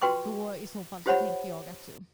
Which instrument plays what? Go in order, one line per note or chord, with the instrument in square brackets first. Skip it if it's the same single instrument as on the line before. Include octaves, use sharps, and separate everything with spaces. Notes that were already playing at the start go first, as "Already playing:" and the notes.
[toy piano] F4 F#4 B4 G5 C6 C#6
F4 G4 C5 C#5 F#5 B5